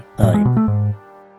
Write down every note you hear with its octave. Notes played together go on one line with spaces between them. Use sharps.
A2
G#3
B2
A3
G#2